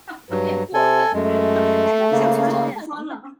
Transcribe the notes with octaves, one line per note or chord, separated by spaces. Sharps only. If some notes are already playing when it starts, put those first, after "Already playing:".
G2 F#3
C3 A4 G#5
F#2 G#3 A3
C#3 A#3